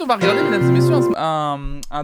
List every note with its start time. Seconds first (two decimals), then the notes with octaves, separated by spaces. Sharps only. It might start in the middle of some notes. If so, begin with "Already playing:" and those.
0.21 A#2 F3 G3 C4 F4
0.41 D3
0.61 C3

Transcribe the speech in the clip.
on va regarder, mesdames et messieurs, un,